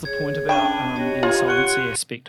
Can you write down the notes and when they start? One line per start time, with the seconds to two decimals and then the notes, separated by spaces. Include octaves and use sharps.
0.05 G#4 C#5 G#6
0.49 C#4 D4 G5 B5 C#6 D#7
0.95 F#4 G4 C#5 D#5
1.23 F4 G4 C#5
1.48 F#5 C6 C#6 D#7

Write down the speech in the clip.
the point about um, the insolvency aspect